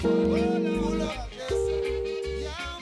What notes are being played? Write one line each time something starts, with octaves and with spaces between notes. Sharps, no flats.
F#3 G#3 A#3 E4 G#4 A#4
G4 A#4